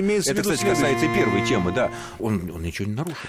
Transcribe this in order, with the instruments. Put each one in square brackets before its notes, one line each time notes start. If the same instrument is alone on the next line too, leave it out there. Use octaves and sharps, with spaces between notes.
[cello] A#2 F4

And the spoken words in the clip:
имеется в виду кстати, следующее. касается и первой темы, да. Он, он ничего не нарушил.